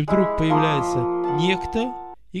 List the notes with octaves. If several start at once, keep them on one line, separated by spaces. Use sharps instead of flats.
G#3 E4 G4
F3 A#3 C6 D#6
F#5 A5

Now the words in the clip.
вдруг появляется некто и